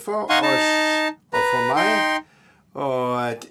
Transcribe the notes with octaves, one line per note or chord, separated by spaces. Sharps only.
D#4 F5 F#5 G#5 C6 C#6
D#4 A5
B4 A#5
D#4 G5 C6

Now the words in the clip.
for os og for mig? Og